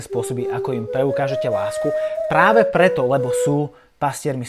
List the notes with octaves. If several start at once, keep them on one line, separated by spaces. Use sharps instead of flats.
G4
G4
G4
G#4
B4
C#5
D#5
D#5
E5
D#5
C#5
B4
B4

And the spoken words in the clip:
spôsoby, ako im preukážete lásku, práve preto, lebo sú pastiermi